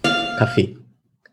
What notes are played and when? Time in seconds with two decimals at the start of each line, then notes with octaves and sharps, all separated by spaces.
0.04 F5